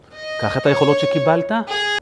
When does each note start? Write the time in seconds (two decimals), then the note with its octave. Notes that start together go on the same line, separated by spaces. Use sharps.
0.14 D#5
0.65 C#5
1.69 G#4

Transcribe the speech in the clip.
קח את היכולות שקיבלת